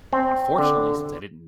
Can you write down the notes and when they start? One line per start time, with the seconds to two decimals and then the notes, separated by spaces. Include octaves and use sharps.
0.13 C4
0.58 D3